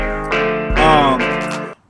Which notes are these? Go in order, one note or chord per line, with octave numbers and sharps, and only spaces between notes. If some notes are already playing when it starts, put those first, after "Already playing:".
Already playing: D#3 G#3 C4
D3 F3 A3
B2 F#3 A#3
D3 F3 A3